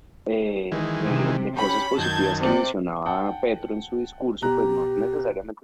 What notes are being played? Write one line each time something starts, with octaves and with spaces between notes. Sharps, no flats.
D#3 E3 G#3
C3
C#4 G4 B5
F#2 D#3 A5 G6 G#6
C3 D5
F#5 G5 A5
B2 G4 A#5 F#6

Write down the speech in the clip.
de, de, cosas positivas que mencionaba Petro en su discurso, pues no necesariamente